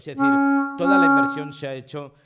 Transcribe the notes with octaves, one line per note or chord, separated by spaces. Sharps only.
C#4
C#4